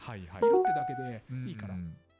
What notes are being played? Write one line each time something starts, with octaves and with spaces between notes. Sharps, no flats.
A#4
F#4
F#5